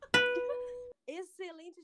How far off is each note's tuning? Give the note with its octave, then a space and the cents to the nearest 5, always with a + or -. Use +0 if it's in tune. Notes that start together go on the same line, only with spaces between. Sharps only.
B4 -5